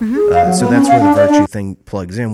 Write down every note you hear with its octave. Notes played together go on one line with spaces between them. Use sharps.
G#4
F5
F#3
B3
C#4
F5
D4
D5
D4